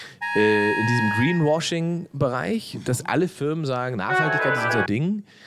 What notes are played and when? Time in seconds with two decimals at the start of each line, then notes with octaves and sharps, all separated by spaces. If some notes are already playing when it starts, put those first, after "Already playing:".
0.22 G#5 A#5
4.08 F#4
4.21 A3 C4 G#5
4.38 D3 D#3 B3 C4 B4
4.56 D4 E4 G4
4.68 C#2 E3 G3 F#4 G5 G#5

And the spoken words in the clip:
in diesem Greenwashing-Bereich, dass alle Firmen sagen, Nachhaltigkeit ist unser Ding